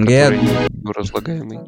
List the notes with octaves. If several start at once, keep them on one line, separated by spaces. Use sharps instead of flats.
B2 B3 D#4 G#4